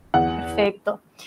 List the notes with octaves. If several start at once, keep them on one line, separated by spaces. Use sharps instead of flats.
E2 F#5